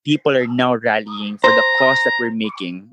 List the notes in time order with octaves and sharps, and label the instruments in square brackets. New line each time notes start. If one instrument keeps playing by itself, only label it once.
[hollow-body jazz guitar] C5 [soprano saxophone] A#5